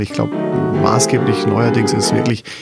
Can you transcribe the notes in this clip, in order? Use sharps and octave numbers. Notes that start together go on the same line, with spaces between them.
D4
D#3 F#3 A3 D#4
F#4
E3 A3 C4 G4
G#4
G4
D3 G3 A#3 F#4
G4
D3 F#3 B3 G#4
G4
G#4
G#4
E3 G#3 B3 A4